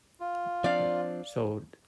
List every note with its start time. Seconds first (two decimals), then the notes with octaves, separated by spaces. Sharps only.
0.20 F4
0.64 F3 C4 D4 D5 F5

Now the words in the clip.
So